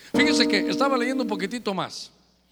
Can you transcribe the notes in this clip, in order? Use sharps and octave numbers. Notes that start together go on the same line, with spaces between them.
A#3 B3 D4 A#4 D#5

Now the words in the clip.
Fíjese que estaba leyendo un poquitito más.